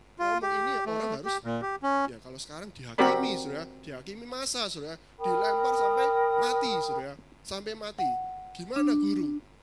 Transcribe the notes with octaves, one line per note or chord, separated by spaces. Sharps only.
F4
G4
A3
G4
A#2
G4
C#4
C4 F#4 G4 A#4 D5 B5
A#4 G5 B5 D#6
F#5
D4